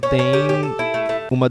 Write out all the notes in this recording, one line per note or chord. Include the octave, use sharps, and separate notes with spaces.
C#4
C#4
G4
G4
A4
E4
A3
A3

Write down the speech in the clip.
tem uma